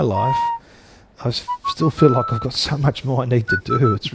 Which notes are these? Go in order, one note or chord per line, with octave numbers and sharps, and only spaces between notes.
A#5
B5
C#6
C#6
E6
F#6
E6
E6